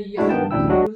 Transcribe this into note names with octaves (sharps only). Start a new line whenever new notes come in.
G#2 G#3 A3 D4 E4 F#4
G2 D#3 B3 G5 A5
A1 D2 D4 E4 G5 E6
F#3 D4 F#4 G4 D#5